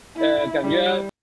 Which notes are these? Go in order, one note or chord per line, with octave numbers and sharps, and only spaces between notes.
E4
G3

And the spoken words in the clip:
呃感觉